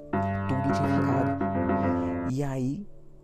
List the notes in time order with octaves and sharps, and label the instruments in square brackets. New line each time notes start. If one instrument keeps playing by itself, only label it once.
[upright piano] G2
G2
C#3
C#3
C#3
G2
F2
G2
F2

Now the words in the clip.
Tudo tinha ficado. E aí